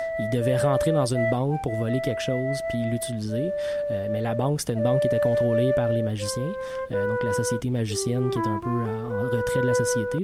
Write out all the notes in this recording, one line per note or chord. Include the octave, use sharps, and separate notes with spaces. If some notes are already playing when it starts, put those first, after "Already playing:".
Already playing: E5
D5
E5
G5
E5
E5
D5
E5
D5
C5
B4
A4
G4
G4
E4
F4
A4
B4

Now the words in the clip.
ils devaient rentrer dans une banque pour voler quelque chose puis l'utiliser. Euh, mais la banque c'était une banque qui était contrôlée par les magiciens. Euh, donc la société magicienne qui est un peu en retrait de la société.